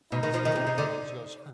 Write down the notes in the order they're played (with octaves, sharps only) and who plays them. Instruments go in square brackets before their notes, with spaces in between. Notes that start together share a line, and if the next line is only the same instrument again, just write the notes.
[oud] B2 [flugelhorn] D#4
[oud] D#3
F3
D#3
C3
C3
D3